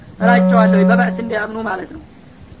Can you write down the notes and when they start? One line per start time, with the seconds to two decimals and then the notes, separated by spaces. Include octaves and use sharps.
0.20 F#3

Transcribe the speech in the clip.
እላቸዋለሁ በ بعث እንዳያምኑ ማለት ነው።